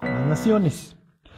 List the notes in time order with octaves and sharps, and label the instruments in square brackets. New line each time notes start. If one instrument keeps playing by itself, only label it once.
[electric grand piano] B1 B3 C#5 B6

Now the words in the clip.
Con las naciones.